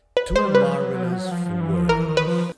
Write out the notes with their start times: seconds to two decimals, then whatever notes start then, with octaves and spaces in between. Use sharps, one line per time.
0.17 B4
0.36 G#3 C5
0.46 G3
0.55 B4
0.64 F3
0.75 F#3
0.93 F#3
1.03 F3
1.12 F#3
1.31 F3
1.46 F3
1.60 E3
1.74 F3
1.89 E3 A#4
2.08 D#3
2.17 B4
2.27 F3